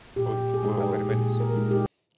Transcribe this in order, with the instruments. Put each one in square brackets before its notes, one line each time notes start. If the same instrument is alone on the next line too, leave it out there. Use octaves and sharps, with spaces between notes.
[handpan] A#2 G4
G#4
G#3 D#4 G4
A#2 G#4
A#4
G#3 D#4
G4